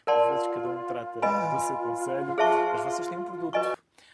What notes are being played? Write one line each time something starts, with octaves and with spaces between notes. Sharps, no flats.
F4 A#4 D5 F#5 A5 C6
F4 B4 D#5 G#5 B5
G#4 C5 E5 A5 C#6
F#4 B4 D#5 G#5 C#6